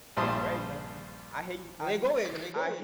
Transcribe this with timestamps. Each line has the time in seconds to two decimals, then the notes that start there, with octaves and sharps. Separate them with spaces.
0.17 A#1 G2 C5 A5 C6 D#6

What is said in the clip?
que é Maués, né? A, re- a- Legou ele, a ele.